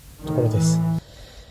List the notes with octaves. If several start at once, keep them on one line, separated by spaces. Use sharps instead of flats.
A2 D#3
E3